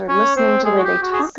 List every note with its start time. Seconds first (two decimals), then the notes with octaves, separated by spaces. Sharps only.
0.08 C#4 C#5
0.36 C4 C5
0.64 G#3 G#4
0.78 F#4
0.84 G4
1.02 F#4
1.13 G#4